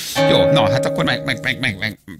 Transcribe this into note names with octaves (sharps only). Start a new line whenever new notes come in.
D#3 C#4 G5 A5